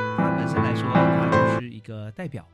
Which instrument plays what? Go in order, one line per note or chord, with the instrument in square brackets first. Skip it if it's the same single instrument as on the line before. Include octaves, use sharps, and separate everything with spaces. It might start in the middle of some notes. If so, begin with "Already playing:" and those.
Already playing: [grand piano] A2 B4
E3 G3 C4
A2
E3 G3 C4
A2 C5